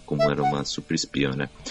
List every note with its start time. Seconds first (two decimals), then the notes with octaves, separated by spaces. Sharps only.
0.19 E5
0.42 F#5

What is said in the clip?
Como era uma super espiã, né?